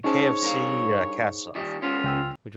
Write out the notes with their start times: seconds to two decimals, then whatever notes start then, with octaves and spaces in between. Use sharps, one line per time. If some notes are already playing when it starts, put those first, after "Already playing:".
0.04 G2 C#4 D#4 G#4 C5 C#5 A5
0.42 G2 A#4 F5
1.55 D#3 G3
1.82 G#3 B3 C#4 F4
2.04 C#2 G5 E6